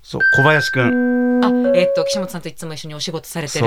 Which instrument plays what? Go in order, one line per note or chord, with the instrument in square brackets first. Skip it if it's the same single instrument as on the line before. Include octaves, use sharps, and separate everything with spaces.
[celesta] G6
[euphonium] B3
[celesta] C#5